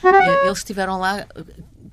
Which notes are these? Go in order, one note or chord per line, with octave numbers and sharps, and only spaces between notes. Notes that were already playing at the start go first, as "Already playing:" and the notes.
F#4
G4
F#5
C#5